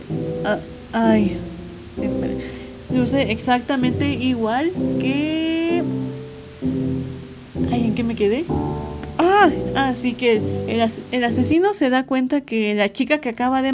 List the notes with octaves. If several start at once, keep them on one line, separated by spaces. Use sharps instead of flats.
A1 A2 E3 B3
B1 A2 F3
C2 B2 G3 C4
F1 E2 B2 A3 D4
A1 G2 D3
E2 C3 G3 C4 E4
C3 G3 D4 A4
F1 E2 C3
E1 E2 C3 F3
E1 D2 D3 A3
B1 B2 G3
G2 D3 G3 B3
G2 E3 A3 D4